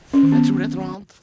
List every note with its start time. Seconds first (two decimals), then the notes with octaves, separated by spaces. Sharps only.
0.13 C#4
0.23 D#3
0.32 B3